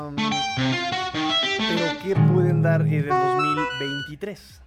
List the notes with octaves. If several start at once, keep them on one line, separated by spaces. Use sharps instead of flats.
A3
G5
C3
F4
F#4
D#3
E5
G4
A3
D4
A#2 D#3 F#3 G#3
F#4
E6
B4
F#6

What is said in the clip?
Pero ¿qué pueden dar en el 2023?